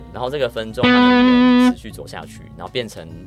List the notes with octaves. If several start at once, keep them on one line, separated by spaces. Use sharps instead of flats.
B3